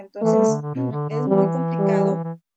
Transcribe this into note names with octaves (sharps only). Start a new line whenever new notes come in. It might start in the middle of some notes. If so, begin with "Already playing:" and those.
E3 A3
G3
D3
D3
B2
D3
D3
E3 G3
G3
E3